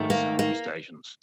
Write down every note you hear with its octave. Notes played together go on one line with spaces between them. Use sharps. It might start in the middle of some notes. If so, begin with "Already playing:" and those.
Already playing: G#2 D#3 A3
A#3
A#3